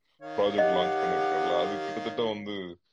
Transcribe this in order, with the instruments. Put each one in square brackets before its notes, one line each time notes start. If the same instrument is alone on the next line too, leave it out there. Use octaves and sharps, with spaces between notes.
[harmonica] D#3 C#5 F5
[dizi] G4 [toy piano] D#5 [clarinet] F#5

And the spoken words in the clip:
ப்ராஜெக்ட் லான்ச் பண்ணிருக்காருல அது கிட்டத்தட்ட வந்து